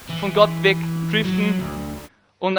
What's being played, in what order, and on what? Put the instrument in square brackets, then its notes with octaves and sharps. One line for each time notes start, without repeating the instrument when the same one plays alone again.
[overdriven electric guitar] E3
F#3
D2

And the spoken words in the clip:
von Gott wegdriften und